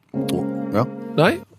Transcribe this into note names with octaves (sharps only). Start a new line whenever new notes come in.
C#3 G#3 A#3 C4
A#3